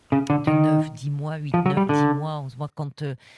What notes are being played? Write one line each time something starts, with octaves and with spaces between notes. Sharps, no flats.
C#3
D3
D#3
F3
F#3
G3
D3